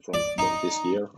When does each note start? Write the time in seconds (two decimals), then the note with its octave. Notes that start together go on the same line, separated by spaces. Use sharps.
0.14 D5
0.38 D#4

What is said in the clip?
from from this year,